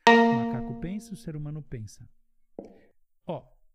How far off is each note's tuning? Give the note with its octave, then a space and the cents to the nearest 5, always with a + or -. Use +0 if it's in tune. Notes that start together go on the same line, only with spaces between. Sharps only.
A#3 -10 A#5 +0